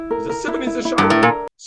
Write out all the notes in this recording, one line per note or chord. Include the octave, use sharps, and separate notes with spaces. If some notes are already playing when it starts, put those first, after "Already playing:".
Already playing: E4
A#4
A#4
E4
E4
E4
G2
A#4
A2
A#2 A#4